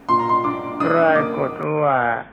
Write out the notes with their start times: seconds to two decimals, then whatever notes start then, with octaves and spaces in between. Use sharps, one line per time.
0.09 A#2 C6
0.19 A#5
0.29 C6
0.44 D4 D6
0.80 D4 D#6
1.15 A#3 D6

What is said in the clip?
ปรากฏว่า